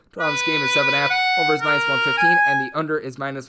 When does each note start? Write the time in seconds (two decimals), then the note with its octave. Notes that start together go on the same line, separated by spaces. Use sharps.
0.20 B4
1.10 F#5
1.60 A#4
2.17 G#5